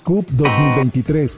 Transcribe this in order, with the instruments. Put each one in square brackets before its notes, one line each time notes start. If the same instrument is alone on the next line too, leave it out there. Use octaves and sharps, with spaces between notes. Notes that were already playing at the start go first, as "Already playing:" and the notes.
[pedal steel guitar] C4 D#4 F#4 B4